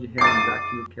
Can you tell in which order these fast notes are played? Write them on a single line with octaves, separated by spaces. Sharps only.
C7 D6 A6 D#7